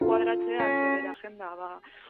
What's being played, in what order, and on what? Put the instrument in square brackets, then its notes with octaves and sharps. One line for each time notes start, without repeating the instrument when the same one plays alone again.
[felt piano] F4 A4
[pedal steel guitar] C#4